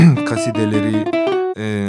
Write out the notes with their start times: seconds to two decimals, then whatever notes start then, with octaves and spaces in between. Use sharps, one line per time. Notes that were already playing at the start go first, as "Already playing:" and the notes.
0.17 D4
0.36 E4
0.55 D#4
0.74 D4
0.94 D#4
1.06 F4
1.13 E4
1.27 G4
1.32 F#4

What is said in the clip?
kasideleri, e,